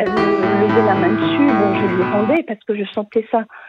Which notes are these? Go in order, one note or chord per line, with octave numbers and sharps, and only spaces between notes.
F#4
E3 G4
A2
A2
E3
E3
A2
B2
B2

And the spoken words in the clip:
elle me levait la main dessus. Bon, je lui rendais parce que je sentais ça,